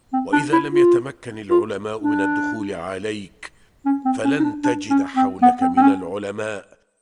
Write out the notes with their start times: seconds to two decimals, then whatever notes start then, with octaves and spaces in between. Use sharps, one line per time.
0.13 C4
0.32 D4
0.52 E4
0.72 F4
1.50 F4
2.02 D4
3.86 C#4
4.05 C4
4.25 C#4
4.40 D#4
4.44 D4
4.64 D4
4.90 C#4
5.16 C4
5.42 B3
5.61 C4
5.77 C4
5.82 C#4